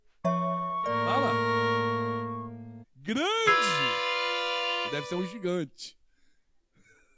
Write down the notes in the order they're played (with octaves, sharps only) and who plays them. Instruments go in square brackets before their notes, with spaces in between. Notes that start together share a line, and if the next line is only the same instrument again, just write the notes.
[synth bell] F3 C#5 E5 [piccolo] C#6
[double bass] A2 A#3 [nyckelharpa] A#4 [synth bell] D5
[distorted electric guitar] F4 [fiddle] B4 D5 [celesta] E6 G#6 C7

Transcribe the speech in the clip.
Fala. Grande. Ele deve ser um gigante.